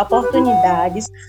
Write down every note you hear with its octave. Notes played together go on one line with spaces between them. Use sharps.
G4
B4
E4
F#5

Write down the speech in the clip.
oportunidades,